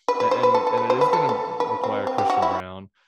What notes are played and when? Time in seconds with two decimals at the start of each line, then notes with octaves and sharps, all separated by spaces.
0.08 B4
0.20 B4
0.31 C5
0.43 B4
0.54 A4
0.67 A4
0.78 B4
0.90 C5
1.01 B4
1.13 A4
1.29 A4
1.60 B4
1.84 C4
2.07 C4
2.18 G4
2.30 F#4
2.42 E4